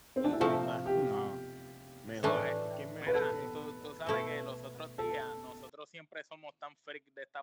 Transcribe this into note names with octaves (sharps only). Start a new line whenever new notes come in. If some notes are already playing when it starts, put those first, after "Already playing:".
C4
D4
E4
C3 F3 A3 F4
G4
A2 E3 A3 D4
B4
A4
B2 A3 E4
A4